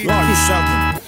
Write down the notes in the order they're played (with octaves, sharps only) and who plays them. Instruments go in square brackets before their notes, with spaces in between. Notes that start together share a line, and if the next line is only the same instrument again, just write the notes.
[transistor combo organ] D#2 G#5 B5 E6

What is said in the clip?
Ah, ils savent même pas.